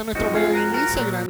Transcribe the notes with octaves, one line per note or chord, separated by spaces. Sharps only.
F#2 F3 G#3 C4 D#4 F#4
F4 G#4
F#4 A#4
F#4 A#4
A#2 F#3 A#3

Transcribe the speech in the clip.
en nuestro bio en Instagram